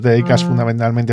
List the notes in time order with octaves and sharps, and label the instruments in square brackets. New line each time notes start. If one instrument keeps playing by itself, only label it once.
[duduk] F3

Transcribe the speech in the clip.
te dedicas fundamentalmente